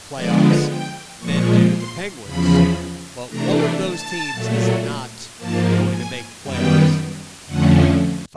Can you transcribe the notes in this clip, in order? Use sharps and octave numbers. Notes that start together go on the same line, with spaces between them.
D3 F3 G#3 B3 D5
G5
A#2 F3 G#3 C#6
C6
E2 C#3 F3 B5
C3 E3 A3 D4 A#5
A5
A#2 F#3 A3
G#2 F3 A#3 A5
G#5
F#2 D#3 G3 B3 G5
F2 D3 F3 A3 C#4 F#5